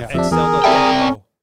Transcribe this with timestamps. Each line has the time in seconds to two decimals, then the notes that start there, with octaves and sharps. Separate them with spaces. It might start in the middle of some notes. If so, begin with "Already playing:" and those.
0.14 F2 C3 D4 E5
0.31 E2 G#4 A#4
0.64 C4 E4 G4 A4 D5 G5
0.76 A#5
0.99 C#4